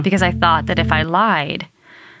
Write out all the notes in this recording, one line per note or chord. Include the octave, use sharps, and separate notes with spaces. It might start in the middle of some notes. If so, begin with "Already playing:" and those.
E2 B2 A3
E2 B2 A3